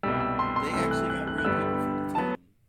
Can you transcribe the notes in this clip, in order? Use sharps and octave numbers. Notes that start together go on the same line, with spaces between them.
C2 B2 G3 E6
E6
C6
C6
C2 C3 E3 A3 E6
F#6
F#6
F#6
F#6
G1 G2 D3 G3 B3 E6
F#3 B3 A5